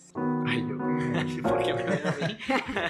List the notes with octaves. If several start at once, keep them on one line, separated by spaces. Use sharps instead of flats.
D#3 F#3 B3
D#3 F#3 B3
A#2 F3 A#3 C#4 F#4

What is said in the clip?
Ay, yo. ¿Por qué me ven a mí?